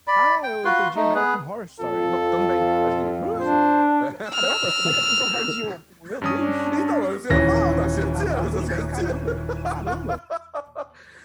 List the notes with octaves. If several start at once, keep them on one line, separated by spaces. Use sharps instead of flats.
D5 B5
G5
F4 F#4 B4 C6
A3 D#4
B3 G#4 B4
F2 F4 A4
D4 C5
E6 F6
G2 C#4 D#6
D4
D#1 E3 C#4 A#6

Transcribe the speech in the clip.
Ah, eu entendi American Horror Story. Não, também, as duas. Uh! As duas. Caramba, como é que a pessoa vai de. Meu Deus! Então, você tá falando, acertos Ah, tá, tudo bem, caramba. Caramba.